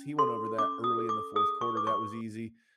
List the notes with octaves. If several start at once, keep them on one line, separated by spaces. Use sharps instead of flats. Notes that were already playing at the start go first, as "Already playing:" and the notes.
Already playing: C#4
A4 C6
C#4 D6
D#6
A4
D6
G#4 D#6
C#6
B4 D6
C#6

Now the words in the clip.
He went over that early in the fourth quarter. That was easy.